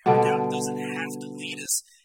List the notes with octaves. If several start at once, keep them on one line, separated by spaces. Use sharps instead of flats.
B2 D3 G3